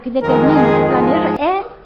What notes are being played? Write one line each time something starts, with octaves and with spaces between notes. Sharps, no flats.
F2 D#3 G#3 A#4
G#4
G#2 F3 G#3 F4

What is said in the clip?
que determina, o que planeja é